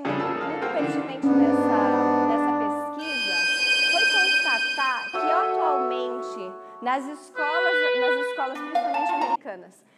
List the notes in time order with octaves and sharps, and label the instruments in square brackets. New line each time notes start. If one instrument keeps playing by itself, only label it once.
[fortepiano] C#3 F3 G3 D4 G#4 A4
A#3 A5 E6
D#4 F5
A4
A#3 F#4 C5 F5 G5
D3 E3 D4
[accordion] G#2 B3 [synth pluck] C#4 [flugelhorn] D4
[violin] G6 D#7
[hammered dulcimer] F#4 A4 C#5 E5
[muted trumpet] B4
[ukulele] D4
F5
A5
F4
A#5